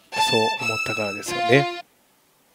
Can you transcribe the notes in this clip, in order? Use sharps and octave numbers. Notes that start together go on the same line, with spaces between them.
A5
E6
F4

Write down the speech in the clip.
そう思ったからですよね。